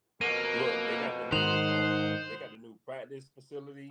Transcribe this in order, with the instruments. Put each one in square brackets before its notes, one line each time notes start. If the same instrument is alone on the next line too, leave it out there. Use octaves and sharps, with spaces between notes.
[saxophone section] F2 B2 [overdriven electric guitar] A#3 [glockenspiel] D#7
[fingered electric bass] G#2 D#3 [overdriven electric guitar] C5 [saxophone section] D#5 F#5 [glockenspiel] F7 F#7